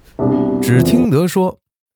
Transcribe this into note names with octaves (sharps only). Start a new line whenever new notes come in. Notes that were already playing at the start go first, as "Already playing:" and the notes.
C2 B2 G3 D4
F1 E2 C3 F3